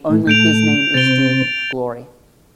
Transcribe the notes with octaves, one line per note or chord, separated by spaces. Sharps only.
A2 A3
A2 A3 G6 D7 F7
C3 C4 A6 D7 G7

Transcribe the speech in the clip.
Only his name is due glory.